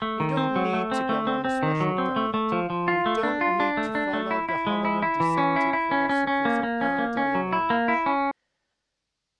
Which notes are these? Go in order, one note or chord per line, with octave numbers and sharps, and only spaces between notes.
A3
D#3
C4
F#3
A3
C4
A3
C4
C4
D#3
F#3
C4
A3
A3
F3
F3
F4
A3
D4
F4
D4
A3
D4
A3
E4
E4
G#3
E4
E4
E3
C#4
E4
E4
C#4
C#4
C#4
A#3
A#3
C#4
A#3
C#4
F#3
E4
A#3
E4
C#4